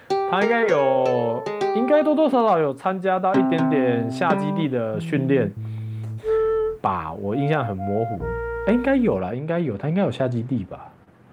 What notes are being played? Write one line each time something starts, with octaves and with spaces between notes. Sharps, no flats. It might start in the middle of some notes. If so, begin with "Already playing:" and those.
G4
A#4
C#5
A4
G#3
G4
C3
C3
G3
E3
A2
E1 A4
F5
F5
A#1 A#4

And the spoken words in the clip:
他应该有，应该多多少少有参加到一点点下基地的训练吧？我印象很模糊，哎，应该有啦，应该有，他应该有下基地吧？